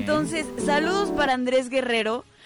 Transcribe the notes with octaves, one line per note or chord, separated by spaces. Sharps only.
G3
A3
G3 B3
F#3 A3
E4 G4
D4 F#4